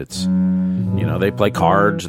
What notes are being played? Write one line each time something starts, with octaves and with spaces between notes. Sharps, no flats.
F#2
B2
E3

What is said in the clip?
it's mm-hmm. you know they play cards,